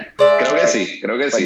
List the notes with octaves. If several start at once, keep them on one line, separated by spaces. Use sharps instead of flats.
G#3 D5 E5